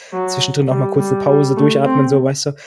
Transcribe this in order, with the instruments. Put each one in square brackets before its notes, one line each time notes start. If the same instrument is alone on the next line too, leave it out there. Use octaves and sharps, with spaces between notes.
[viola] F#3
G3
G3
G3
A3
C4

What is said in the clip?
Zwischendrin auch mal kurz eine Pause, durchatmen, so, weißt du.